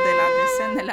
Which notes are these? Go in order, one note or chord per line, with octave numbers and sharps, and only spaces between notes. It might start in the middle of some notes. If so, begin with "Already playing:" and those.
Already playing: C5